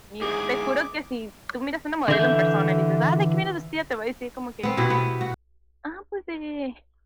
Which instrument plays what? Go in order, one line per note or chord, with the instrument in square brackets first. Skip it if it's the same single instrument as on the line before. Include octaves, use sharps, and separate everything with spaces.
[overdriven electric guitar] E2 G#2 [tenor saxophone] G#4 [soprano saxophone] D6
[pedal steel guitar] D3 E3 E5 G6
[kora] B3 C4
B2 E4 F#4 G4
B3
F#4